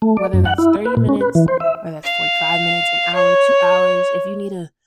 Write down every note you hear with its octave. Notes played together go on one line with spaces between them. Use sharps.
A3
D5
F#2
F#5
E4
B4
A#2
C#4
B4
E3
C5
E5
F5
C#5